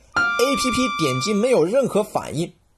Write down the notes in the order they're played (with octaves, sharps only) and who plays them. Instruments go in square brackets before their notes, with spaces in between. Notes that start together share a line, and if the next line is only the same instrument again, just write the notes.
[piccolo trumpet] D6 [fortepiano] F6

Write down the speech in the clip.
，APP 点击没有任何反应，